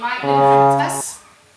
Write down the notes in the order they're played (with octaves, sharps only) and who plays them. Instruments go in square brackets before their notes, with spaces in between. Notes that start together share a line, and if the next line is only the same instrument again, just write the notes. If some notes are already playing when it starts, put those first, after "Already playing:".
[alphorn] C#3